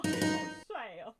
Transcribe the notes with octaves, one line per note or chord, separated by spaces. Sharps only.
D#4
B4
D#4